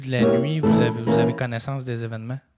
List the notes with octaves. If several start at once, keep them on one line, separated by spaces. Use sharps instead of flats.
A#3 E4 G4 C#5
C#3 E3 A3 D4 A4
E3 A#3 C#4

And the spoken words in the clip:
de la nuit, vous avez, vous avez connaissance des événements?